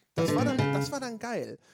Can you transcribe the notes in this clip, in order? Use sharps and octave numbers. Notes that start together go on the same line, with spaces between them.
E3
D3
A#2
C4
C#3